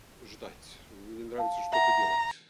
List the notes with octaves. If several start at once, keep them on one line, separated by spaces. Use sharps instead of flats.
F5 A5
E5 F#5 A#5